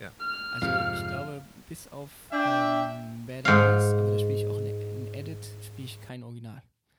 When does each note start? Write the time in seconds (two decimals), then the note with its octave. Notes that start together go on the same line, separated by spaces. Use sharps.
0.21 F6
0.62 F2 G#2 C3 F5
2.32 D4 E5 G5
3.45 G#2 F5